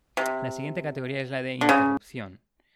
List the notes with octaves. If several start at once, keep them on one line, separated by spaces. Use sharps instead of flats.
C3
D3
C#3